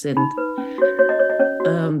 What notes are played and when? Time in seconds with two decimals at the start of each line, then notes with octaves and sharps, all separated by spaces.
0.17 D#4 B5
0.38 B4
0.58 C#4
0.78 F#4 C#5
0.99 F#4 C#5
1.09 D#5
1.19 C#5
1.30 D#5
1.39 C#4 C#5
1.60 F#4 C#5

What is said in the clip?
sind, ähm,